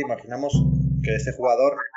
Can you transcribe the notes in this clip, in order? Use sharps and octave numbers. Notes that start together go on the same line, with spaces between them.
C2 D3 F3 B3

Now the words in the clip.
Imaginamos que este jugador,